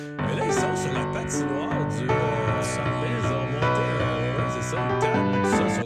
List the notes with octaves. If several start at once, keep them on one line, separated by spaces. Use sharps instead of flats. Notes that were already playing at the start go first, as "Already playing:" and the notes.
Already playing: D3
G1
A4
G4
G1 F#4
G1
D3
G1
B1 A4
B1
B1
B1
B1 B4
B1
B1
B2
G4
A4
G2 B4
B4
G4
A1 A4